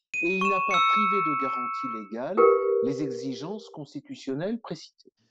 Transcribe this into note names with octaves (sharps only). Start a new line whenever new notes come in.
D#7
C#6 E7
E6 C#7
G4 A#4 B4